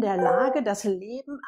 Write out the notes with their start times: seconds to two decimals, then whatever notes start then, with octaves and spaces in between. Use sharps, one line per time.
0.19 G5
0.22 B4
0.25 F#5
0.28 C5